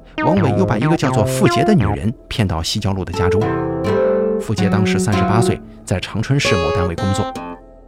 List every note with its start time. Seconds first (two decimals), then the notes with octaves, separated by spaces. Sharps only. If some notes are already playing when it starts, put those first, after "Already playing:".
0.18 D#4
0.37 G#2
0.82 D#3
1.03 C3
1.46 F4
1.80 G#2
3.13 A4
3.41 E2 C3 E3
3.84 G3 A3 C4
4.58 F#3
5.12 F#3 E4 F4
6.45 G#4 C#5
6.98 C4
7.35 F2